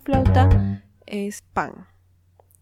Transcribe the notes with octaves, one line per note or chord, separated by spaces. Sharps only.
F#2
F#2
G2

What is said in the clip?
flauta es pan.